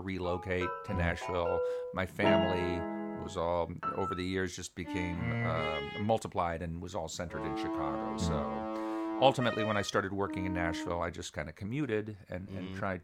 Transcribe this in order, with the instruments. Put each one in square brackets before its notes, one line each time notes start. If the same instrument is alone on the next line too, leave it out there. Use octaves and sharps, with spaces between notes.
[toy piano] A4 G#5
A#4 C#5 B5
C5 F#5 B5
F#4 E5 G5 A5 B5
B4 B5
[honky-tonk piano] E3 G#3 E5 A#5 G#6 F7
E6
[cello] D4
A#2
G#4
[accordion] A2
D#5
[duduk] D#4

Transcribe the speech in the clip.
relocate to Nashville. My family was all over the years just became uh, multiplied and was all centered in Chicago. So ultimately, when I started working in Nashville, I just kind of commuted and, and tried